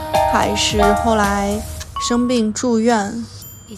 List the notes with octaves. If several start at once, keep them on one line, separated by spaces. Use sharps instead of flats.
D#5 E5 G5 A5 A#5
D#5 F5 G5 A5 D6 F6
C#6